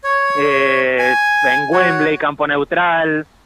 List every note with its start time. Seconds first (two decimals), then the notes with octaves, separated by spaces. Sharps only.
0.04 C#5
0.99 G#5
1.73 F#4 C#5